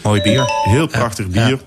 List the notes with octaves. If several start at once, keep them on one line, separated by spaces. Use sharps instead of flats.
D5
C#5
B5
A5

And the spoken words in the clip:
Mooi bier. Heel prachtig bier.